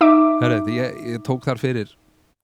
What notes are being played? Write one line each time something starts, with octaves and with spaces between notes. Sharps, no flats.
D#4 E5 D6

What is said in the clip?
Herrið, ég, ég tók þar fyrir